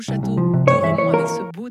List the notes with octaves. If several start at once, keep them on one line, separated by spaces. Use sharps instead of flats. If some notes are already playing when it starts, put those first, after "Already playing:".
C2
C2
F3
C3
G2 C#5
E3 E5
E3 C#5
A#3 A#4